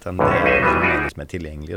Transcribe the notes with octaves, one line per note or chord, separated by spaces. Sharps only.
B1 A2 D3
C#4 C5
B1 C#4 D#4 G#4 D#5 E5
E3 F#3 G3 B3
D#4 F4 F#4 D5 E5 G#5
D#4 G#4